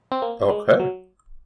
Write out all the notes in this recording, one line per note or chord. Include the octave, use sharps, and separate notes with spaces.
C4
A#3
G#3
F#3